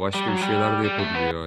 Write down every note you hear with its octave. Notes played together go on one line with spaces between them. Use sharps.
G3
F#3
G3
G3
A3
B3